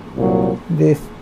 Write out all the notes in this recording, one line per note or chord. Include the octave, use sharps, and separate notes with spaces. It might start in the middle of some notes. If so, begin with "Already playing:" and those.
C2 A#2 F#3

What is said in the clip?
で